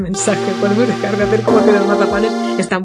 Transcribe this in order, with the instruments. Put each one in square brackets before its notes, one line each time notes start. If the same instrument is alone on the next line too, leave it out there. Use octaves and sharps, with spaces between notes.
[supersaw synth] A#2 G4
[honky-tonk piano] A#3 G4 D5 [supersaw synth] F4 [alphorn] G#4